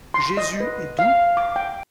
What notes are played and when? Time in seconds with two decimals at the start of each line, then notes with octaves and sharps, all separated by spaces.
0.14 C6
0.37 D#5
0.60 B4
0.99 F5
1.37 D6
1.56 G5